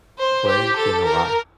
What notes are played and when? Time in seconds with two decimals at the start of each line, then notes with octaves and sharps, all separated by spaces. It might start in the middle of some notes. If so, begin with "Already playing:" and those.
0.19 C5
0.48 G4
0.76 A4
1.04 A#4